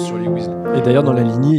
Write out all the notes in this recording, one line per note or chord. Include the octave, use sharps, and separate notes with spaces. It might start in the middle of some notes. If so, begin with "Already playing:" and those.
Already playing: F3
F2
A#3
A#2